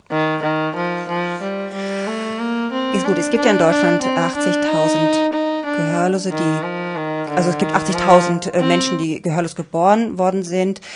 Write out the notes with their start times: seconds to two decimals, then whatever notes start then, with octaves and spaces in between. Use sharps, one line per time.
0.11 D#3
0.43 D#3
0.76 F3
1.09 F3
1.42 G3
1.74 G3
2.07 A3
2.39 A#3
2.72 C4
3.05 D4
3.37 D4
3.70 D4
4.02 C4
4.35 D4
4.67 D#4
5.33 D#4
5.66 D4
6.31 D#3
6.63 F3
6.96 D#3
7.29 D3
7.61 D#3
7.94 F3
8.59 C4